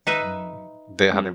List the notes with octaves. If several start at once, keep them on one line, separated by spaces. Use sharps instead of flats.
D#4 B4 E5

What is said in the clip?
mm, deja de Mm.